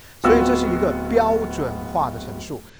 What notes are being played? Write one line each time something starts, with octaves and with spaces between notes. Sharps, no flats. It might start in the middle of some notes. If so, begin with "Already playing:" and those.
D1 B3 C4 F4 F#4 E6